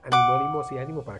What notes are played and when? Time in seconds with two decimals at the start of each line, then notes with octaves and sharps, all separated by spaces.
0.12 F#5 D6